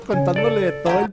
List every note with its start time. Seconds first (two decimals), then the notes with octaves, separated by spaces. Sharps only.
0.13 C#3
0.36 A4 D5
0.86 F#3 G4